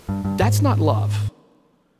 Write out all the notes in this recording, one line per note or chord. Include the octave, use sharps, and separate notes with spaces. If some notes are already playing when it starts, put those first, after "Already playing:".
G2
G2
G#2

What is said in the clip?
that's not love.